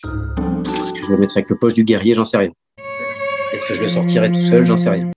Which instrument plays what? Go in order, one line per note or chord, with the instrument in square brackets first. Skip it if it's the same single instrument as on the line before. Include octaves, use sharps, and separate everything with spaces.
[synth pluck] C#2 G#2 D#4 D#6 F6
F3 G3 B3 C4 D4 A4
D4 D#4 F#4 G5 A5
B5 D6 G#6 A#6
[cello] C#5
F3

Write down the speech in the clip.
Je le mettrai avec le poche du guerrier? J'en sais rien. Est-ce que je le sortirai tout seul? J'en sais rien.